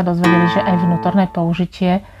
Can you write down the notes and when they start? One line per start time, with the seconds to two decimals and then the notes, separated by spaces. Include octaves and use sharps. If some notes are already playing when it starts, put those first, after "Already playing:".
0.24 A2